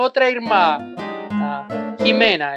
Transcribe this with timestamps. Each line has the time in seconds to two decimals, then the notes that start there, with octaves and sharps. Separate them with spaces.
0.45 A3 B3 D#4 F#4
0.79 F4
0.97 F#3 G#3 D4 D#4 G4 G#4
1.30 G#3
1.70 A3 A#3 C4 D4 C#5 E5
1.99 B3 C#4 D4 E4 A#4 C5